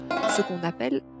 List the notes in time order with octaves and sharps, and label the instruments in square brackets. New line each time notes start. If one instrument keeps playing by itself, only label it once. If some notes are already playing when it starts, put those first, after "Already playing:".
[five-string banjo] F4
C#4
A3
G#3
C4